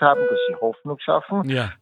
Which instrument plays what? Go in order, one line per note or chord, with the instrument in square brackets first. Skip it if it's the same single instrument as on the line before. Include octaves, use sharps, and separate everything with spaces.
[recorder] B4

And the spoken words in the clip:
haben, dass sie Hoffnung schaffen. Ja.